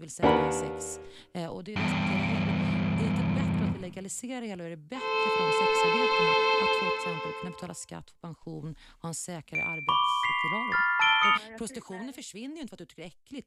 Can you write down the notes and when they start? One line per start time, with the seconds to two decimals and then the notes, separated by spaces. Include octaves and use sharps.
0.23 D#2 D4 A#4 B4 F#5 B5
1.76 E2 G2
4.99 A4 C5
9.55 D7
9.89 B5 C#6 D6 G7
10.23 B6 C7 F7
10.72 B5 F6 A6
10.99 A5 E6 A6 D7 G7
11.21 D#6 C#7 F7